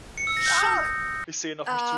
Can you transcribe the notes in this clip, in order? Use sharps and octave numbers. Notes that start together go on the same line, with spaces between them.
C#7
E6
A#6
G6
D#6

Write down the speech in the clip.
schunk, Ich sehe ihn auf mich Ähm.